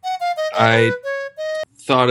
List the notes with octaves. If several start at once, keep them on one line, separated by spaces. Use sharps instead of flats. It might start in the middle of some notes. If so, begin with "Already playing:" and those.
F#5
F5
D#5
D#5
C#5
B4
C#5
D#5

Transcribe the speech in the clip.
I thought